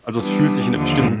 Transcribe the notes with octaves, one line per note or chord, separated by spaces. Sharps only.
E3 G3 B3 D4
D#2 D3 F3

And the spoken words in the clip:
Also es fühlt sich in einer bestimmten mhm.